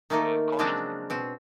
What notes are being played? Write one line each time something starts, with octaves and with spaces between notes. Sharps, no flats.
D#3 A3 A#3 D#4
C#3 F3 F#3 G#3 C4 D4
B2 C4